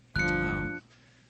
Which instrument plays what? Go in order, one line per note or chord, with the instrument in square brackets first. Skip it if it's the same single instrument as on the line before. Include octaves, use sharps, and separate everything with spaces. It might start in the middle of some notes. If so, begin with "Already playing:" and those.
[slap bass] G1 E2 [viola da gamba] F3 D4 [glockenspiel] F#6 C#7